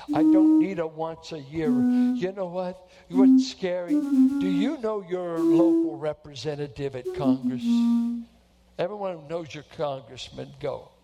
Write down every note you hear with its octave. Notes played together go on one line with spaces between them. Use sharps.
D4
D#4
B3
C4
D4
C#4
C4
C#4
E4
F#4
C4
B3
A#3